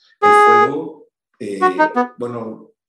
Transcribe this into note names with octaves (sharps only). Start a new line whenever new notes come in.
G#4
F#4
D#4
B3